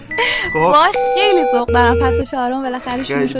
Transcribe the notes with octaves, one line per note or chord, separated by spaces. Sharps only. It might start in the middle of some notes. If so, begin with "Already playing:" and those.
B6
B4 G5
E2 A#4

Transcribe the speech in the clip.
خب. وای خیلی ذوق دارم فصل چهارم بالاخره شروع شده.